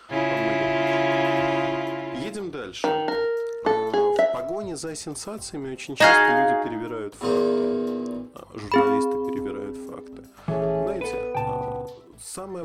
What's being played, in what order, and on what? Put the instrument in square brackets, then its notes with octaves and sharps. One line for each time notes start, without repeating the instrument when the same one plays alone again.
[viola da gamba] C#3 E4 F4
[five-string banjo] D#3
A#4
A4
G#4
E5
[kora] D#4 [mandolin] F#4 G#4 F5
[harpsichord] E2 A#2 D#4
[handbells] C4 G#4 B5
[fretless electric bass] A#1 [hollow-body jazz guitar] E3 [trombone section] A3 C#4 G#4
[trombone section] B3 [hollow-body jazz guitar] A4 B4
[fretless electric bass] C#2 A#2 C#3 [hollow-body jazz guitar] G5 A5